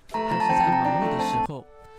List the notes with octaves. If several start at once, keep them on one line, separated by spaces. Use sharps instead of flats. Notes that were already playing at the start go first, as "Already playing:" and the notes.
A3 A#5
F3 A#5
A5
C4 G5
G5
F3
A#5
D4 A#5
A3
C4 A5